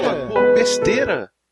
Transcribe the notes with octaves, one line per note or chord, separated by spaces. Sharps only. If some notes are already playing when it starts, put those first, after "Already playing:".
Already playing: B2 C#5
G#3 B3 B4
B2 A4